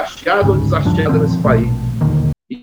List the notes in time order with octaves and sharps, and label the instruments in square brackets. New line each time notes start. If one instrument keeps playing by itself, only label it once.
[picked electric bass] G#1 D2 G#2 C#3
D#1 G2 F3 D4
A#2 D#3 F3 C4
A#1 B2 A3
D#1 D3 D#3 A#3